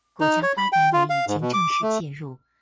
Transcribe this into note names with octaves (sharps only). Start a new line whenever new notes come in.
D#4
C#5
B5
G5
F4
F5
G#2
B2
D6
D6
A3